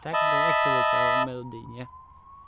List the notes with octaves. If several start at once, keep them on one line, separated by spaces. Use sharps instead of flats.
D#5 E5 A5 B5